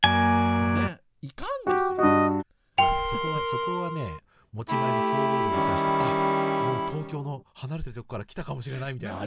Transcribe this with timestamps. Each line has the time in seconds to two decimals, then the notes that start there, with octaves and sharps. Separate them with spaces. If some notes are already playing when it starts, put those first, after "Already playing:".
0.04 F#2 A#3 D5 G#5
1.67 F#4 G4
1.99 G2 F#4 D#5
2.78 A#4 G5 C6 F7
4.68 A3 E4 G4
5.52 D#3 G3 C#4